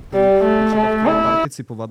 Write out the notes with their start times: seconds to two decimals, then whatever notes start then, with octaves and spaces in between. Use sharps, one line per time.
0.13 G3
0.44 A3
0.76 A3
1.07 E4